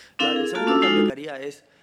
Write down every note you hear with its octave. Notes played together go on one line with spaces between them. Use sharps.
C4 D4 E4 A4 A#4 F5
G#4
A#3 F4 F#4 A4 F5 A5
C#4 D4 F#4 A4 D6 E6
G#3 D4 D#4 F4 F#4 A4